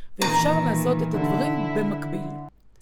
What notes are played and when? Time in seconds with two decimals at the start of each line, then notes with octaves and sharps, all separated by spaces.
0.22 A#2 D#3 E3 A#5
1.14 D3 E4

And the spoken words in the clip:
ואפשר לעשות את הדברים במקביל.